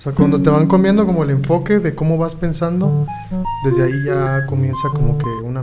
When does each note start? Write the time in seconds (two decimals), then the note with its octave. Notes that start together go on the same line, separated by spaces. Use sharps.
0.19 F#3 C#4
2.83 D3
3.08 G#5
3.31 F#3
3.45 A#5
3.70 F4
3.91 G#6
4.08 F#4
4.26 G#6
4.49 G2
4.73 C6
4.93 D3
5.24 C6